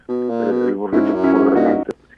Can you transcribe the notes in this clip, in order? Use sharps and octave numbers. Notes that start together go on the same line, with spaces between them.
B2
A#2
B2
G#2 C#4 E4
F#2
C#4 E4
F#2
A#2 D#4 F#4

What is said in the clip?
eh, el burrito por delante,